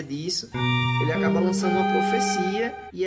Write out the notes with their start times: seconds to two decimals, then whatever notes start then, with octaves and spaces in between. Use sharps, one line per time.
0.54 B2 A#5 D6
1.15 G3 A#4
1.59 G#4 G5